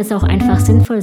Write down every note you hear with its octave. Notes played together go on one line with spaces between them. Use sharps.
F2
B3
G2
G2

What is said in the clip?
es auch einfach sinnvoll